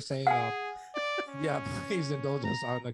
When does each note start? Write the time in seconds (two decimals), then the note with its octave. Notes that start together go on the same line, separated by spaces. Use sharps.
0.27 G#4 F#5 G#5
0.94 D5
1.29 C#4
2.44 A#5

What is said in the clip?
saying, um, yeah, please indulge us on the